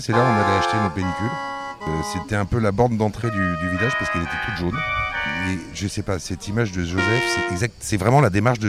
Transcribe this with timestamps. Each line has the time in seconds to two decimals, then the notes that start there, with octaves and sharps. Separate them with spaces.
0.13 F4 A4 C5 G5 G#5 D6
1.02 C#4 B5
1.80 G#3 B5
3.23 D#5
3.75 G#3 E4 D#5
4.24 B3 C4 F#4 G5 G#5
4.72 D#5 F#5 D6
5.11 B4 C#5 D5 F#5 G5 A#5
6.98 F4 A#4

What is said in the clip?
C'est là où on allait acheter nos pellicules. Euh, c'était un peu la borne d'entrée du, village parce qu'elle était toute jaune. Et je sais pas, cette image de Joseph, c'est exact, c'est vraiment la démarche de